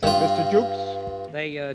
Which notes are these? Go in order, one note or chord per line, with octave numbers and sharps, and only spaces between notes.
G2 F4